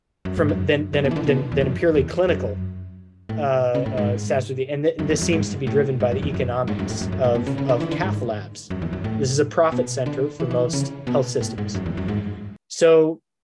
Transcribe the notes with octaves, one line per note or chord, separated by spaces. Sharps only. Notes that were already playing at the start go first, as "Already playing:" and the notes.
F#2
G#2
F#2
F#2
B2
E3
D3
B2
E2
F#2
E2
F#2
A2
C#3
A2
G#2
F#2
E2
F#2
G#2
A2
G#2
F#2
E2
F#2
G#2
F#2
A2
F#2
F#2
A2
B2
C#3
C#3
D3
E3
D3
G#2
F#2
E2
F#2
A2
B2
D3
E3
E3
C#3
B2
A2
G#2
F#2
E2
F#2
G#2